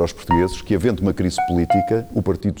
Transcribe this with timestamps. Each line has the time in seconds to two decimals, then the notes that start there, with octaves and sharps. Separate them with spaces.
0.31 A#5
1.38 F#5
1.70 F5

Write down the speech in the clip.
aos portugueses que, havendo uma crise política, o Partido